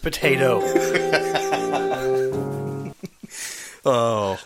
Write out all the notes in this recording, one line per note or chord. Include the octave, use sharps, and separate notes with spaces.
F3 C4 G4
E2 C4 C5
A#1
C3
F#1 G#2 C#3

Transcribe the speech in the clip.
potato. oh,